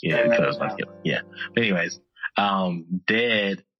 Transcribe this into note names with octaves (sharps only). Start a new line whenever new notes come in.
G2 D#3 F3 D5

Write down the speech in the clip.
Yeah, because like, yeah. But anyways, um, Dead